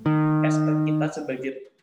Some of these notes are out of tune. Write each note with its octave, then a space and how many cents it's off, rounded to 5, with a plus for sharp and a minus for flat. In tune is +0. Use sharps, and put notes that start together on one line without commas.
D#3 -20